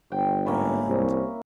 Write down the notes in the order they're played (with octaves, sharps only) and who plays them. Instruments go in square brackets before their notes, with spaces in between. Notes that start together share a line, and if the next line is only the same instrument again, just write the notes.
[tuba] G1 [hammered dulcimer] G5
[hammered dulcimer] A#3 C#4 E4
[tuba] C2